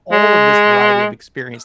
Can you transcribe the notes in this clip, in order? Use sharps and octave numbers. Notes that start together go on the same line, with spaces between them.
G#3